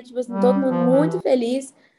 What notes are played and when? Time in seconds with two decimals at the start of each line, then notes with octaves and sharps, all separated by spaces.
0.29 G3
0.69 F3
0.91 E3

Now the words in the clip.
Tipo assim, todo mundo muito feliz.